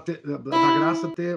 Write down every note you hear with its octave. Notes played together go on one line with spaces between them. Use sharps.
E4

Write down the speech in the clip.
ter, da graça ter